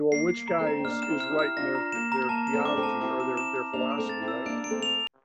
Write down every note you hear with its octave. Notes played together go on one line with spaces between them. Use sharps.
A#3 C7
C7
A#3
A#5
A3 C4
A#5
C4
A#3 D4 F6
E7
C4 E4
F6
E4 G4
F6
D4 F4 A#6
A#5
A#3 E7
A#5
A#3 A5
E7
A3 C4
D4 D6
A3 C4
A5
C4 E4 D6
E7
E7
E7
A#3 D4 F7
D7
A3 C4
A6
C4 E4
E6
A#3 D4 D7
A#3 D7
A3 C4
F7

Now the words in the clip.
Well, which guy is is right in their their theology or their their philosophy, right?